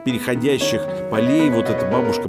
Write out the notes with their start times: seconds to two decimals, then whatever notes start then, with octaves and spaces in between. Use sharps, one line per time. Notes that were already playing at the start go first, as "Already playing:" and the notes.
Already playing: E4
0.09 B3
0.35 D#3
0.61 D#3 C#5
0.88 F#3
1.14 B3 C#5
1.26 D#5
1.39 B3 B4
1.52 C#5
1.65 B2 D#5
1.78 C#5
1.91 B3 A#4
2.05 A#4